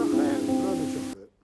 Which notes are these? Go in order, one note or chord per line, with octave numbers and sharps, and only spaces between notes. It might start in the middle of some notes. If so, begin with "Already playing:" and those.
Already playing: D4 E4 F4 G#4
C4 E4
C4